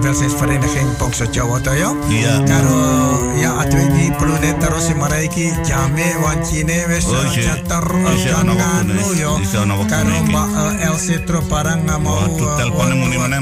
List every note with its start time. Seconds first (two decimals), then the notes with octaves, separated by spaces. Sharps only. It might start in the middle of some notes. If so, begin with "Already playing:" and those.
Already playing: D3
1.19 C#3
1.67 D3
2.15 C#3
2.63 C3
3.11 B2
3.58 C#3
4.06 D3
4.55 E3
5.01 F3
5.50 E3
5.97 E3
6.45 F3
7.88 F#3
8.36 F#3
8.84 F#3
9.31 G3
9.80 A3
10.27 G#3
10.76 F#3
11.23 F#3
12.67 F3